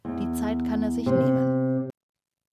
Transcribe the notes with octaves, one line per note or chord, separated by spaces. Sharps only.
E2
C3